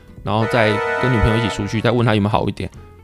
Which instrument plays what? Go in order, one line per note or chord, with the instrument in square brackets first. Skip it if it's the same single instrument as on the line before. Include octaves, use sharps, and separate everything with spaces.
[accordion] A#4 B4 D#5 E5 F#5 A5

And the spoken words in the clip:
然后再跟女朋友一起出去，再问他有没有好一点。